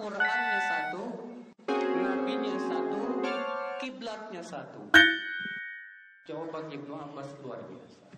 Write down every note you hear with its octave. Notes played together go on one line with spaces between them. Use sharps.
F#5 A5 F#6 B6
A#3 C4 C#4 F#4 G#4 C5
C5 C#5 F#5 A5 D6 F6
F#6 G6 A6 A#6 C#7 G7